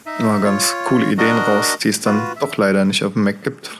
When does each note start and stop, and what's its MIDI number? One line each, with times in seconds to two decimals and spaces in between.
0.06 0.44 63
0.06 0.44 76
0.44 1.10 65
0.44 1.10 73
1.18 1.74 62
1.18 1.74 66
1.18 1.74 70
1.18 1.74 75
2.05 2.33 65
2.05 2.33 66
2.05 2.33 71
2.36 2.56 76